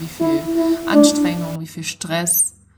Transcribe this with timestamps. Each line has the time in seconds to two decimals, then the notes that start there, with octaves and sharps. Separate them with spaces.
0.20 E4
0.57 E4
0.94 D4